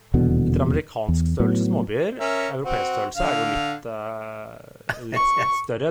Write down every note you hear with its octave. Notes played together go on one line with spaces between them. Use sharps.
D#1 E2 B2 D3
E2
A2 F#3 B3
C#4 A#4 E5
C4 F#4
D3 F5
C#6